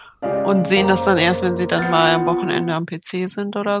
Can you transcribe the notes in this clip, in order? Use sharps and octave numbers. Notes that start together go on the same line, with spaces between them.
C#3 G#3 G4 D5 D#5 F5
F#1 A#3 C5
B3 F4 F6 G6 A6 C#7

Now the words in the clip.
und sehen das dann erst, wenn sie dann mal am Wochenende am PC sind oder